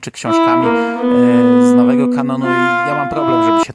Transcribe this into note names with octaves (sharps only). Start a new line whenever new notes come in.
E4
A#3
B3
F4
E4